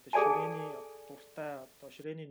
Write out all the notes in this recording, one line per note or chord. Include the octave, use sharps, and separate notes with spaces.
G#4 A4 D5 G#5 A5